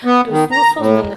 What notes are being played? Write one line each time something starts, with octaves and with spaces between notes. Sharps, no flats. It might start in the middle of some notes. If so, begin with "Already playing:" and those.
B3
D#3
A#5
A2